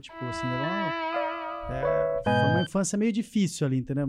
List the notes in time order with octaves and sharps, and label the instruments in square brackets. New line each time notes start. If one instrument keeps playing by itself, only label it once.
[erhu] E4
[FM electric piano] A6
D5 F5 D#6
[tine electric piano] B4 C#5 E5
[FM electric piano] G#2 B2 [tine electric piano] B4 D#5 G#5 [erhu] G6